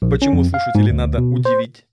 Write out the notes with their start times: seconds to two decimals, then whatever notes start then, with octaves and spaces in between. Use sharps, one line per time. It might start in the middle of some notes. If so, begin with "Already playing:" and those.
0.02 A#1
0.22 C#4
0.33 F2
0.54 F5
0.75 G#2
0.90 D2
1.18 B2
1.45 C5